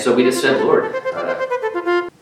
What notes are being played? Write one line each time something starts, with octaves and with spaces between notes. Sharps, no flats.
E4
F4
F4
G4
B4
A4
A4
A4
C5
C5
D5
C5
C5
B4
A4
F4
F4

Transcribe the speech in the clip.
so we just said, Lord, uh,